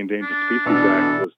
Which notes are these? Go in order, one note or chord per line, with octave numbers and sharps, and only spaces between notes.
D4
B2 E3 D4 A4